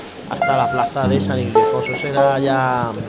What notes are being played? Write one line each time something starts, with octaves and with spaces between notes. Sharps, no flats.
F5
G2
A4
C#7
C#4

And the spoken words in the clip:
hasta la plaza de San Ildefonso. Será ya